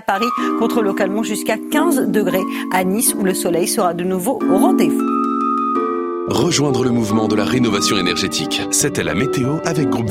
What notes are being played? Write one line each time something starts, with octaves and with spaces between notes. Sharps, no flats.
D#6
D6
C#6
B3 D#4 G4 C6
A#3 C#4 E4 A4
C6
C#6
A3 D4 F4
A#3 C#4 F4 G#4 D6
E6
D#6
E6
D#6
D#6
C4 F4 A4 D6
A#3 D#4 G4 C#6
D#6
D4 G4
E6
A#3 C#4 F#4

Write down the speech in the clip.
Paris, contre localement jusqu'à 15 degrés à Nice où le soleil sera de nouveau au rendez-vous. Rejoindre le mouvement de la rénovation énergétique. C'était la météo avec Groupe